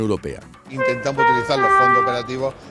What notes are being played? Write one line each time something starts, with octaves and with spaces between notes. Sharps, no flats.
C5
A#4
G4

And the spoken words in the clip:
Europea. Intentamos utilizar los fondos operativos